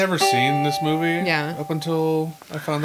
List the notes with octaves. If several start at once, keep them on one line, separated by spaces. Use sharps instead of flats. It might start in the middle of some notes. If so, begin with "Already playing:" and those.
G4 D5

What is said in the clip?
never seen this movie. Yeah. Up until I found